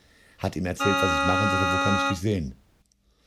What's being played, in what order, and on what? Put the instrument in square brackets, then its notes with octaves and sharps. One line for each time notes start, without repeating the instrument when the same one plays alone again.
[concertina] C#4 D#6 F6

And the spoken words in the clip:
hat ihm erzählt, was ich mache und sagte, wo kann ich dich sehen?